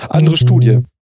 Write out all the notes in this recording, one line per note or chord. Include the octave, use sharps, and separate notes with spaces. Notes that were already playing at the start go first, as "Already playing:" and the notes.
D#3
B2